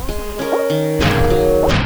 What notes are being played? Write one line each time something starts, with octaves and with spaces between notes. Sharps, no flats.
G#3
C#4 A#4
D#3
A#3 D#4 G#4
F#3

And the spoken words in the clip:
raushauen, aber. Ich